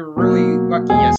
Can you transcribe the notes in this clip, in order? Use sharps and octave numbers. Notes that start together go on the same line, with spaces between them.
B2 F#3 A#3
E2 B2 G#3 G#4